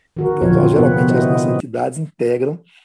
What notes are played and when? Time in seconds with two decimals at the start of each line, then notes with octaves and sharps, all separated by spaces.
0.17 D#3 F#4 A#4
0.42 A#2 D3 F3 C4 F4 C#5
0.75 C3 B3 B4 F#5
1.08 E4 F#4 C5 D#5